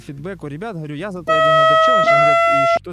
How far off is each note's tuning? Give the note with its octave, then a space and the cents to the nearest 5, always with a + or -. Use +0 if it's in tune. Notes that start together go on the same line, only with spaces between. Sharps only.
E5 -45
E5 +40